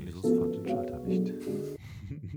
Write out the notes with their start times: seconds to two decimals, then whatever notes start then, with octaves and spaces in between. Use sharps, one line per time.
0.23 F3 A3 B3 C#4 F#4 A4
0.65 G#3 B3 F#4 C#5 F5
1.05 B2 F#3 G#3 D4 F#4 A4
1.46 D3 G#3 D4 F#4